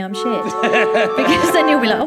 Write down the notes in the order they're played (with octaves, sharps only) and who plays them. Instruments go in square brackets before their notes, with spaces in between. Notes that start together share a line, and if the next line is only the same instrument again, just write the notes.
[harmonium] F#4 A4
[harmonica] D6
F3 F4 C5
C4 C5 G5
[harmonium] F2 A3 A#3 [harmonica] A4